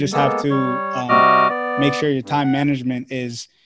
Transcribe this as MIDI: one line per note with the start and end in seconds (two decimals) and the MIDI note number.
0.12 0.41 56
0.12 0.41 58
0.12 0.41 59
0.12 0.41 69
0.50 1.00 55
0.50 1.00 73
1.09 1.48 48
1.09 1.48 55
1.09 1.48 66
1.09 1.48 75
1.09 1.48 86
1.09 1.48 89
1.49 2.01 59
1.49 2.01 74
2.24 2.36 43
2.44 2.62 78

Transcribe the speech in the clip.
just have to um, make sure your time management is